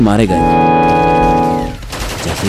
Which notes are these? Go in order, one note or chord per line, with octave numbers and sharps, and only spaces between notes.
E2 D3 B3 C#4 G#5